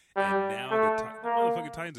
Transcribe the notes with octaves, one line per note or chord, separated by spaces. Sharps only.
G3
A3
A#3